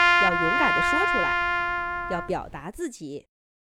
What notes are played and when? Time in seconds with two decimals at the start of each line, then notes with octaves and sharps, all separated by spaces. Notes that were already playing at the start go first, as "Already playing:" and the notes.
Already playing: F4
0.30 F4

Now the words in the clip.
要勇敢地说出来，要表达自己，